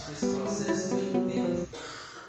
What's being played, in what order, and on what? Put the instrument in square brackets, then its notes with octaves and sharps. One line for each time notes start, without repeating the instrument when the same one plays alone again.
[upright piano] G3 [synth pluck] B3
[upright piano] G#3 [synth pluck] E4
[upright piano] F#3 [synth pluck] E4
[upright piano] G3 [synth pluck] B3
[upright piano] F#3 [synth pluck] B3
[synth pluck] B3
[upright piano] F3